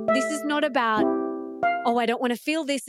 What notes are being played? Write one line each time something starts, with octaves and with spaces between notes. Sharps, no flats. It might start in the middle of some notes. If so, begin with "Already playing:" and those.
Already playing: A3 G4
E5
C4 E4 G4
F5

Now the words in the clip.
This is not about, oh, I don't want to feel this.